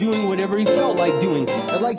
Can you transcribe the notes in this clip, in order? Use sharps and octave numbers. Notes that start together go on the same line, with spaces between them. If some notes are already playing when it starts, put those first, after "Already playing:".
Already playing: D3 A3 C4
C5
D3 F3 A3 C4 C5
D5
C5
A#4
A2 G3 A#3 C5
D5
E5